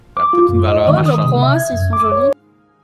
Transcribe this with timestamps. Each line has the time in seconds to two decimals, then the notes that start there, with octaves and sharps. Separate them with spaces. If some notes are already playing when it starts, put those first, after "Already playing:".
0.17 D6
0.33 F4
0.49 F#2
0.68 D#5
0.88 D#3
1.06 D#6
1.24 C3
1.43 E5
1.56 G#6
1.73 F#2
1.93 D6
2.12 C#5